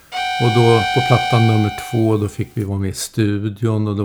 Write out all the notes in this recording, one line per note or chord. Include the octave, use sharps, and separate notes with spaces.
F#5 G5